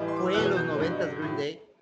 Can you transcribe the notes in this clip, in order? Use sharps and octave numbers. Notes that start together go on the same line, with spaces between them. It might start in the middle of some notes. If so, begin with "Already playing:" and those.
Already playing: A2 E3 G3
C6
D6
E6
E2 B2 F#3 F#6
G6
G2 F#3
A2 F#3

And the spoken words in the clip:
fue los noventas Green Day,